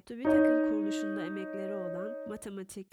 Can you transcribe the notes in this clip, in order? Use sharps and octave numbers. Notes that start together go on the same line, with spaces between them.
D#4 C#5 D#5